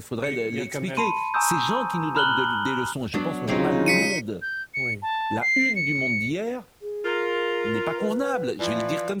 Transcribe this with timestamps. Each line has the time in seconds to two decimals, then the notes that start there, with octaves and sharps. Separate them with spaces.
0.24 C#7
0.97 A5 B5 C6 D#7
1.34 G#5 A#5 C#6 D#6 E6 G6
2.15 A#5 B5 F6 F#6 F#7 G7
3.14 F#3 B3 D4
3.48 D#2 C#3 F#3 C4 D#4 F4
3.86 B6 C#7 D#7
4.42 G6
4.74 C#7
5.02 A5
5.42 C7
5.76 C#7
6.82 G#4
7.04 F4 A#4
7.97 B4
8.59 E3 F3 D5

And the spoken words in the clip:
faudrait l'expliquer. Ces gens qui nous donnent des leçons, et je pense au journal Le Monde. Oui. La une du monde d'hier, n'est pas convenable. Je vais le dire comme